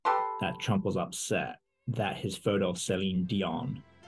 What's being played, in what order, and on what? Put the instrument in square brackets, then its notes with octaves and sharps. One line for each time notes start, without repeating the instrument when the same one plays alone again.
[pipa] G4 A4 B4 C6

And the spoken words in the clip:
that Trump was upset that his photo of Celine Dion